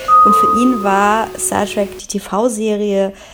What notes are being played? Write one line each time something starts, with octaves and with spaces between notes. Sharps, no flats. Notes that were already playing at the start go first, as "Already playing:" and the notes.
Already playing: C5
D#6
A4 C6
F#4
F#4
F#4
F#4